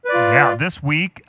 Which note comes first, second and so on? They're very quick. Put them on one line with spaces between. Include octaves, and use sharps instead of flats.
B4 D5 F4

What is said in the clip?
Yeah, this week